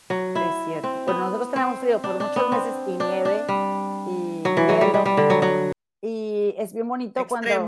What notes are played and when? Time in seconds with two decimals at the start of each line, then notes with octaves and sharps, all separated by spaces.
0.10 F#3
0.35 E4
0.84 C4
1.08 B3
1.56 C4
2.04 D4
2.20 D4
2.36 B3
2.52 C4
3.00 D4
3.25 D4
3.49 G3
4.45 F#3
4.57 E3
4.69 F#3
4.81 G3
4.94 G3
5.06 G3
5.17 D3
5.30 F#3
5.42 F#3